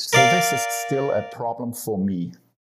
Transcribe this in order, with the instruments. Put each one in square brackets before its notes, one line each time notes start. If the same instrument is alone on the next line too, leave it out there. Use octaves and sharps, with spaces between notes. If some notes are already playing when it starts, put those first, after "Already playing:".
[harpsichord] A#4 D5 F5